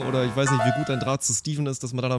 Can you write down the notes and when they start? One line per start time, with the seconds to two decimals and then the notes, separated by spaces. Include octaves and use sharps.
0.01 C#2
0.46 A5 C#6 D#6 F#6 A6
0.59 E5 F5